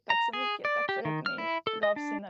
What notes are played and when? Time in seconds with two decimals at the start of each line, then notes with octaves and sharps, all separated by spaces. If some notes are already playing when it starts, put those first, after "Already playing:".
0.10 A#5
0.33 G#4
0.65 D5
0.89 G4
1.05 D#3
1.26 F6
1.38 E4
1.67 A4
1.83 D#5
1.96 D4